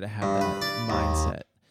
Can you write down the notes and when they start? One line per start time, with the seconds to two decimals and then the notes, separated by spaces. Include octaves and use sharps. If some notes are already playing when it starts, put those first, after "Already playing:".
0.22 G2
0.41 B4
0.62 D5
0.90 D#2